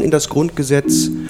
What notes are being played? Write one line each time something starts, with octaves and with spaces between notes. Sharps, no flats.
E3 G#3 B3 D#4 F#4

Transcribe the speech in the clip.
in das Grundgesetz